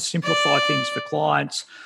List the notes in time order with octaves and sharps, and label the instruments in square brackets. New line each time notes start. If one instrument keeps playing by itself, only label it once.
[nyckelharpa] D5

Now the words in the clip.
simplify things for clients.